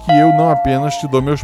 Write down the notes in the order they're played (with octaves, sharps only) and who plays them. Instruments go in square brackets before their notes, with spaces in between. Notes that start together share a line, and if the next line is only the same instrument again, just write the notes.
[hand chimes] F5